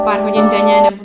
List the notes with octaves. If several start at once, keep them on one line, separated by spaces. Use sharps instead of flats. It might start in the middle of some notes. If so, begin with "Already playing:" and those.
Already playing: A3 D4 G4
A#3 D4 A4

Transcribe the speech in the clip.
pár hodin denně nebo